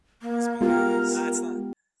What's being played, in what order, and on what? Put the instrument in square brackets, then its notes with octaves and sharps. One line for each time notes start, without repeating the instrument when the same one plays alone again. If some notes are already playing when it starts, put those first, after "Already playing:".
[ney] A#3
[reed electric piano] G#3 F4 [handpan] B3 G4 [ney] A#4